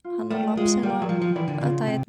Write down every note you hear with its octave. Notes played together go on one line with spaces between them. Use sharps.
F4
A3 A#4 D5 G5
G#3 F4
G3 A#4 D5 G5
F#3
F3 F4
F3
E3 A#4 D5 G5
D3
C#3 F4
C3 G5